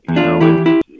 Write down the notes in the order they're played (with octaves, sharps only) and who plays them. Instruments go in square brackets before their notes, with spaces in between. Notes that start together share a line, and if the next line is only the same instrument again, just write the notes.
[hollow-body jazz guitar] E2
D4 F4
E2
E3 E4 G4
E3
E4 G4